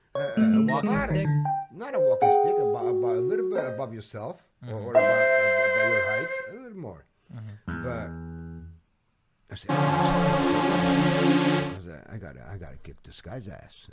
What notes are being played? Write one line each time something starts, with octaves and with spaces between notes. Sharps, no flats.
C#5
A3
A3
A#6
G#3
A1
D#3
D3
G5
C5
G#4 F#5 G5
F#4
C5 D#5
C5 E5
E2
D3 F3 C#4